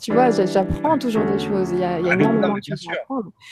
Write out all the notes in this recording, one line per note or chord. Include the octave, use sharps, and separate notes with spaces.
E3 G3 D4
E2 D3 A3 C#4 F#4
D3 F#3 C#4 E4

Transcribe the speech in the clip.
Tu vois, j'apprends toujours des choses. Il y a, il y a ah, énormément de choses à apprendre.